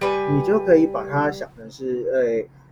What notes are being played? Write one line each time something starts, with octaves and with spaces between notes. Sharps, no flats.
G3 B4 G#5